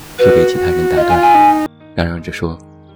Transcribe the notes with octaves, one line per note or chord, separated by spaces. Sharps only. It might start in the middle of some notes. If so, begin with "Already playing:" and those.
F#4 B4
F#4
F4 D#5
G#5
G#5
D#4